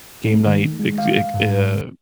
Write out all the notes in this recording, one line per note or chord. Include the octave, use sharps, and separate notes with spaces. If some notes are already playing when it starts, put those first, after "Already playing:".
A3
D#3
G#3
F5
G#2